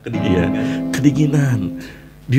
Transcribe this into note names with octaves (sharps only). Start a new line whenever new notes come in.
E3 G#3 C4 D5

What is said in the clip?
kedinginan kan. kedinginan. Di